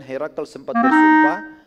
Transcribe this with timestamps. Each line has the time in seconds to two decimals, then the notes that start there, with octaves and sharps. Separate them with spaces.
0.74 A#3
0.83 C4
0.91 D#4